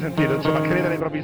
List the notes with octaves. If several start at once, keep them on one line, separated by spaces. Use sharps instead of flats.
D#3
D#3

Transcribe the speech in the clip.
sentito, insomma, credere ai propri